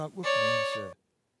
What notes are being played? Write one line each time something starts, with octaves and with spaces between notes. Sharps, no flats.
C#5 D5